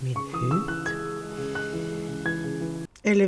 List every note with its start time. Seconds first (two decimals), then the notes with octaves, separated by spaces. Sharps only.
0.15 C#3 C#6
0.33 E3 D#6
0.51 C#3 E6
0.68 E3 F#6
0.86 G#3 G#6
1.04 G#3
1.21 G#3
1.38 C#3
1.55 G#3 F#6
1.73 E3
1.90 G#3
2.08 C#3
2.25 E3 G#6
2.44 C#3
2.61 E3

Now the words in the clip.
min hud? Eller